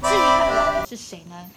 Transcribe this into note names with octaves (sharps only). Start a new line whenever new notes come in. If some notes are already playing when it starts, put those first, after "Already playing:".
C4 D5 E5 B5
D4 G4